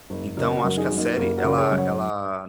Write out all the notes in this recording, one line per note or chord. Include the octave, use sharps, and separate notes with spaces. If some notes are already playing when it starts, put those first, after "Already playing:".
F#1
C#3 A#4 D#5
F#4 A#4
F#2
D#4 G#4
F#3
A#3 D#4
F#1 A#3
F#4 A#4
C#3
G#4 C#5
F#2
C#5 F#5